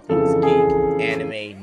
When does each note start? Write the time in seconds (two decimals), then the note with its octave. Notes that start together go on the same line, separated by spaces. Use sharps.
0.09 F2 C#3 E3 A4
0.43 G#4